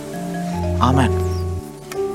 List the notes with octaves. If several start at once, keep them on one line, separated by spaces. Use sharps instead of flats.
F3
F3
F2
D#5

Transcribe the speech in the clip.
Amen.